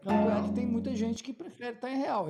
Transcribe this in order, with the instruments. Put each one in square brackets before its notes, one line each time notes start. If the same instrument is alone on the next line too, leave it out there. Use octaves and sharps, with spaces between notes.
[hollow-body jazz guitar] F#2 G#3 F4 F5 A5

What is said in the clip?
Tanto é Não? que tem muita gente que prefere estar em real.